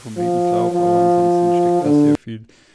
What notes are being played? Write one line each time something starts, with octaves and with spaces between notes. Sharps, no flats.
F3
F3
D3